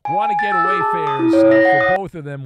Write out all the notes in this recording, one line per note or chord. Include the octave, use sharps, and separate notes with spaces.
G#5
G#5
A6
E6
G#4
A5
D#6
E4
C#5
A#6
F#5
D#6